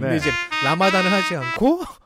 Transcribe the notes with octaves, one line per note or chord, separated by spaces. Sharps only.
F4
D#4
D#4
E4
D#4
E4